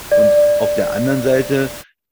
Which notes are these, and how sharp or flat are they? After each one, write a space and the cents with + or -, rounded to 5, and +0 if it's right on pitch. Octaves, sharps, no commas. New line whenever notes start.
D5 +5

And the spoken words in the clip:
Und auf der anderen Seite